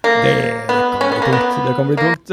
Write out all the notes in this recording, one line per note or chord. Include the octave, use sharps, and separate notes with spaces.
A#3
B3
C#4
B3
A#3
B3
A#3